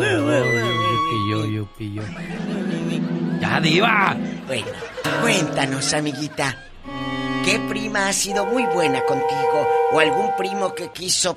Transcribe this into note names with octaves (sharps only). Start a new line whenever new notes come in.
C#5
B6
C#6
E3 F3 G3 A3 B3
D3 D#3 G#3 B3 C#4 E4
C3 C#4
A#4 B4 G5